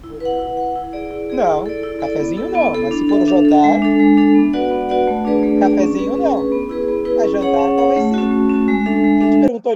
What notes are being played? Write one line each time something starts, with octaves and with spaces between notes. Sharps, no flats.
E4
B4 F#5
E4
B4 F#5
E4
G#4 D5
E4
G#4 D5
E4
A4 D5
E4
A4 D5
B3
E4 A4
B3
E4 A4
D4
A4 E5
D4
A4 E5
G#3
D4 A4
G#3
D4 A4
B3
F#4 B4 D5 F#5
B3
F#4 B4 D5 F#5
A3
D4 G#4 B4 D5
A3
D4 G#4 B4 D5
C#4
G#4 B4
C#4
G#4 B4
B3
E4 G#4 B4
B3
E4 G#4 B4
C#4
G#4 C#5 F#5
C#4
G#4 C#5 F#5
A3
C#4 F#4
A3
C#4 F#4
G#3
D4 A4 E5
G#3
D4 A4 E5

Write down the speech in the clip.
Não, cafezinho não, mas se for o jantar, cafezinho não. Mas jantar, talvez sim. Quem te perguntou